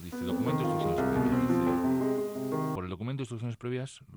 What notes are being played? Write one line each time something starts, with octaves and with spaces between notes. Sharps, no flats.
B3
F2
D#3
F4
G#3
C2
B2
C4
F3
F2
C3
G#3
G#3
C3
D#3